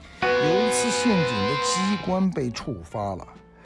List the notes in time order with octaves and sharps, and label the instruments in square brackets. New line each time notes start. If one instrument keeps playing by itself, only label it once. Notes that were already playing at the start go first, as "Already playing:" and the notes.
[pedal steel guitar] B3 [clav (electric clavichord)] F#4 [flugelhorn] B4 [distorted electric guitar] C5 G#5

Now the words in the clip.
有一次，陷阱的机关被触发了，